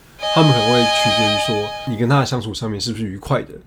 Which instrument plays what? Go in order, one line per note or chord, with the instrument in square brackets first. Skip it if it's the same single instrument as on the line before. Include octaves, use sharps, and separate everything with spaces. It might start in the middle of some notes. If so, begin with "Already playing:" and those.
[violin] D#5 G#5